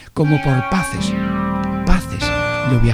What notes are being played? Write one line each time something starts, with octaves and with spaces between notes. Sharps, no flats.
C#4 G5
D#1 E3 G3 A3 C4
A#1 D4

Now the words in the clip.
como por paces. Paces, lo voy a